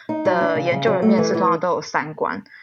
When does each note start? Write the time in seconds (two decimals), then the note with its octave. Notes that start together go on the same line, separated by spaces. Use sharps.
0.09 D#4
0.25 F#3
0.41 D4
0.55 C#3
0.71 C#3
0.87 F#3
1.02 A3
1.18 E3
1.34 E3